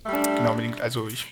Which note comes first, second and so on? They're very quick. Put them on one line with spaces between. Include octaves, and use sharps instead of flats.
A3 G3 D4